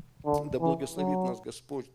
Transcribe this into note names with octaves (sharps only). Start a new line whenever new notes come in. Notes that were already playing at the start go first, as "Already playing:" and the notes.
D3
E3
F#3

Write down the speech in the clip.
да благословит нас Господь,